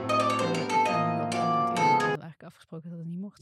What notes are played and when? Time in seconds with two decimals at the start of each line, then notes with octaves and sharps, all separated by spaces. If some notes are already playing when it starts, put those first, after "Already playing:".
Already playing: A2 F#3 A3 C4
0.09 D#5
0.20 D5
0.30 C#5
0.39 G3 B3 D4 G4 C5
0.54 A#4
0.69 A4
0.85 A2 F3 A#3 D#5
1.32 F3 A#3 C#4 F#4 D5
1.76 C#3 F3 G#3 B3 D#4 A4
2.00 G#4